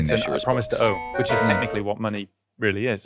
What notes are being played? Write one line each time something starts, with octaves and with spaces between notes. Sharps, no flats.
D#5
B3 A5 C#7
F#4 C#5 G5
A3 A#3 D#4 A#4 B4 B5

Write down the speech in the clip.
it's in an, the a issuer's promise to books. owe, which is Mm. technically what money really is.